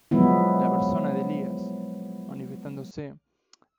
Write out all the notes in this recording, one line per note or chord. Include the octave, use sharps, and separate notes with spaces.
F3 F#3 G#3 B3 E4